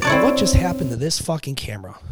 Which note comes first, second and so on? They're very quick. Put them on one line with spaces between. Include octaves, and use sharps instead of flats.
D5 D4 C#5 E4 C4